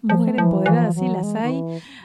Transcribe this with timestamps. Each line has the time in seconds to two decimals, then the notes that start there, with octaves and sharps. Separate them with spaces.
0.10 F3 A3
0.17 A#3
0.24 A3
0.38 E3 F3
0.66 E3 F3
0.95 F#3
1.23 G#3
1.42 D#3
1.51 E3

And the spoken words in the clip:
Mujer empoderada, sí las hay.